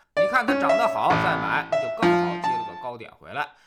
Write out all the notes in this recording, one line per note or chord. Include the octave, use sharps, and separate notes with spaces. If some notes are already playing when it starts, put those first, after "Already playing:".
D5
C#4
E5
A1
E5
F3
A5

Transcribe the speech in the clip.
你看它涨得好再买，那就刚好接了个高点回来。